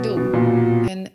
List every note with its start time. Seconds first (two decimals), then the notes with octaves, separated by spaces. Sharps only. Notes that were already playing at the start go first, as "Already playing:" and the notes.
Already playing: B2
0.17 B2
0.33 A#2